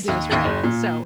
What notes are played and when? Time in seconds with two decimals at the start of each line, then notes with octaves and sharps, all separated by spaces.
0.08 D#2
0.32 D#2
0.45 F#1
0.64 A#2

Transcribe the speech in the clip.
do is right. So